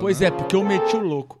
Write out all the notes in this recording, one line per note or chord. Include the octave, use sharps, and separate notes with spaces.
A#2 C#3 F3
A#3 C4 G#4 A4